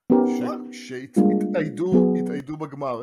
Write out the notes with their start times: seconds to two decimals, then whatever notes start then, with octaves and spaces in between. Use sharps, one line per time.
0.10 B3 C#4 D#4 G4 A#4
1.16 G3 G#3 A#3 D4 F4
1.92 F#3 B3 G#4